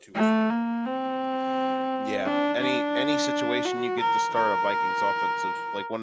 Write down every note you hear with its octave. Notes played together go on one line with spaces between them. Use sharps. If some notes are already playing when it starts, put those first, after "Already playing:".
A3
A#3
C4
D4
D4
F#4
A#4
A#4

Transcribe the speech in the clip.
two weeks in a row. Yeah, any any situation you get to start a Vikings offensive, like one